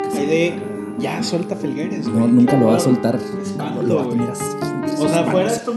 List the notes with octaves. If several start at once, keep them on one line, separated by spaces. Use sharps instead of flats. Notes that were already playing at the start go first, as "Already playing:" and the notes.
Already playing: D#4 G4
G#3
G#3
G#4
D#4
G#3
G#3
G#4
D#4
G#3
G#3
G#4
D#4 G4
G#3
G#3
G#4
G3
D3
D3
D4
G3 G#4
D3 G#4
D3 F4
D4 D#4
G3 D#4
D3